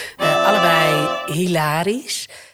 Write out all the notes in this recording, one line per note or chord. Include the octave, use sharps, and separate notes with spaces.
F3 C4 D5 E5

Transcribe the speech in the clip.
Uh, allebei hilarisch.